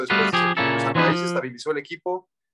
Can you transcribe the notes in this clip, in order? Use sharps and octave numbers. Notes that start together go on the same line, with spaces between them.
G3 A3 B3 F4 F#4 B4
F3 G4 G#4
A#2 C#3 A#3 C#4 E4 A4
E3 F3 D4 D#4 G#4 B4
F3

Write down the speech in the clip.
Después dice Jimmy Lozano, ahí se estabilizó el equipo,